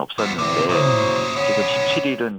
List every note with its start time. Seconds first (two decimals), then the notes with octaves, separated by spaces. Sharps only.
0.19 F3 B3
0.39 E2 D3 E3 C4
0.69 A#2 C#3 F#3 E4 C5
1.36 B3 C#4 C#5